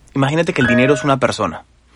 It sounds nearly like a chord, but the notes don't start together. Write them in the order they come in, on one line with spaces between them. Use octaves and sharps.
F#6 G#6 D#5